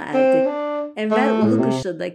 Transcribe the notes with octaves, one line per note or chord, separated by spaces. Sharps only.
C4
D4
A3
A2
C3